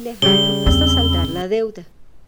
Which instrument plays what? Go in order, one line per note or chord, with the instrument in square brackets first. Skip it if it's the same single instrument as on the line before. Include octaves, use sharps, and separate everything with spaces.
[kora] C#3 G3 [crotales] G7
[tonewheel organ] E2 [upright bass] C4